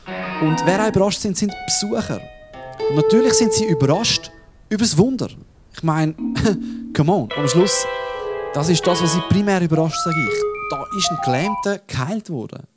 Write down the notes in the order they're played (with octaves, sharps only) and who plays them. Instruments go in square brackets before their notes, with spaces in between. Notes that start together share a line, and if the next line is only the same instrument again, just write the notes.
[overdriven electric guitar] F#2 F#3
A#4 D#5
[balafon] D#4
[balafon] E3 B3 C#4 [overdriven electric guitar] A#5
[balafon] C4 D#4 G#5
[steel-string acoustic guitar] F#5
D#5
C3
A4
E3
[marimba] A#3 C4 C#4 D#4
[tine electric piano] B4 [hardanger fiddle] C5 [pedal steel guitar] D5 E5
[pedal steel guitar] E4 G4 E5
[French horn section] D3 F3 G#4
[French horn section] F#3 G#3 A3 [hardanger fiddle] E4 G#5 [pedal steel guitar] F#4 C#5 D#5
[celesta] F5
E6
C#7
G#4
D#6
D7
D#6
D#6
F5
G5
D7
B5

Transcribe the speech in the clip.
Und wer auch überrascht sind, sind Besucher. Und natürlich sind sie überrascht über das Wunder. Ich meine, come on, am Schluss, das ist das, was sie primär überrascht, sage ich. Da ist ein Gelähmter geheilt worden.